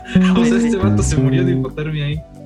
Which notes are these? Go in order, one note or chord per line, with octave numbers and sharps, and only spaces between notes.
F#3
A#3
G#2
C2
C3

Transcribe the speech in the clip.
o Sí, sea, sí. este vato se murió de hipotermia ahí.